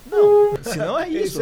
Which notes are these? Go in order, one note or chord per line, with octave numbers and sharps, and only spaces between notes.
G#4